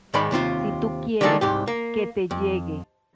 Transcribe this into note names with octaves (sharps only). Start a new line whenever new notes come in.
G#2 D#3 G#3 D5 B5
D#2 C3 C4 F4
D3 D#3 G3 G#3 A#3 A4
C2 G#2 G4
A#3
F2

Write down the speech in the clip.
Si tú quieres que te llegue